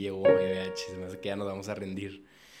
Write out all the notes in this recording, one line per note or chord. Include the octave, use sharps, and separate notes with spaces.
A#4 C#5